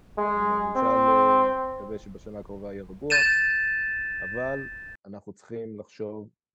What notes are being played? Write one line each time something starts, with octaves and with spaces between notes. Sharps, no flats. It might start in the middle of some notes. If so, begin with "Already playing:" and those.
G#3
C4
G6 A6 D#7 E7